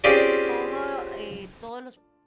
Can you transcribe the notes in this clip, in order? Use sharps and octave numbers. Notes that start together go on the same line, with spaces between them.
C4 C#4 F4 G4 G#4 D5